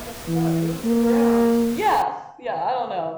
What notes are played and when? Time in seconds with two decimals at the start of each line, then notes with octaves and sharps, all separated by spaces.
0.28 E3
0.84 A#3